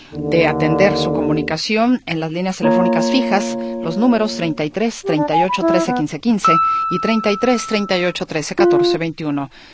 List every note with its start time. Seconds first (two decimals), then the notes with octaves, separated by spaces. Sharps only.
0.12 D#2 D3
2.63 A#3 F4 C#5 A#5
5.04 G4
5.16 D4
5.32 G#5
5.48 B5
5.60 E4
5.86 B3
6.45 E6
8.59 F4